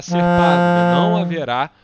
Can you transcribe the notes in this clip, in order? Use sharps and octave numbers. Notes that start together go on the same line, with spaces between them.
F3